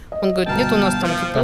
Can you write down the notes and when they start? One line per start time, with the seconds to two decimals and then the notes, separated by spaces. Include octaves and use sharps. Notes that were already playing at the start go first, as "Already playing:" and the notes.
0.12 D#5
0.47 G1 B2 F5 G5 A5 A#5
1.02 F3 C5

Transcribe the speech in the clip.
Он говорит, нет, у нас там тепло.